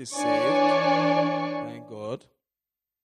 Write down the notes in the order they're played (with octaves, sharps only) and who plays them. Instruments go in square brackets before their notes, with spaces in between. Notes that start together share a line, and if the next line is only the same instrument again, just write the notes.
[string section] E3 D4 C#5 D5 G#5 C#6